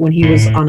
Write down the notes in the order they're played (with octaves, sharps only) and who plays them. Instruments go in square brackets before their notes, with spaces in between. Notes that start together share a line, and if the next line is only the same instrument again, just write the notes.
[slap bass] A2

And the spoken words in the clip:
when he was on